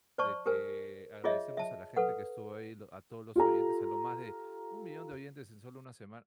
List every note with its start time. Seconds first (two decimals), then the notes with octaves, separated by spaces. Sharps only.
0.18 C5 D5 A5 C#6
0.46 G4 A#4 C5 G#5
1.24 F4 G#4 C#5 D#5 E5
1.57 E5 A5
1.96 A4 B4 F#5
3.36 F4 G4 A4 A#5